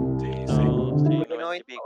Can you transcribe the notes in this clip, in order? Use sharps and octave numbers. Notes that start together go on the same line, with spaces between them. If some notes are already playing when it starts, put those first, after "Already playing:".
Already playing: C2 C3
D2 D3
B2 B3
C3 C4
D3 D4
E3 E4